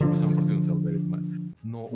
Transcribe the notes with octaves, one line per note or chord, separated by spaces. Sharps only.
D3 F3 D4